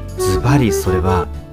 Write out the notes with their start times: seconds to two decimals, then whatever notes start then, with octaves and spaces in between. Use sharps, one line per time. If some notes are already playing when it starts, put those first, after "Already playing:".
0.18 F#4
0.47 D4
0.66 G4
0.85 F#4
1.05 A4